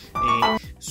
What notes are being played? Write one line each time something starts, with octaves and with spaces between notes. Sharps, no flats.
D6
C#6
A3 B5